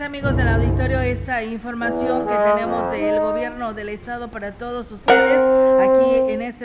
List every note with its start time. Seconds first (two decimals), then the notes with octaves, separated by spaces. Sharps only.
0.22 G1 C2
1.81 E2
2.24 G#3
2.62 F2
2.98 D#4
5.08 C4 A#4 F#5